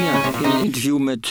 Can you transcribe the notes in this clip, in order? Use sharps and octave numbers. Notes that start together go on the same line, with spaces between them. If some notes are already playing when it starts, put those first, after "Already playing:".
Already playing: C#4
C#3
C3
A#2
C3 D#4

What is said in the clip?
Ja, in een interview met.